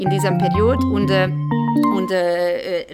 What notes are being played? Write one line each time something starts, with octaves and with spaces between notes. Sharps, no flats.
D3 G5
A#5
F3 F5
G5
F2 C6
C4
D3
D3
A#3 A#5
A#5
D4
C6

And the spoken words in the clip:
in dieser Periode und äh, und äh,